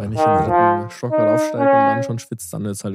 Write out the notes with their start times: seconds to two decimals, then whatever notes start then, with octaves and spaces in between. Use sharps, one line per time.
0.16 D#3
0.48 F3
1.11 D#4
1.58 C#4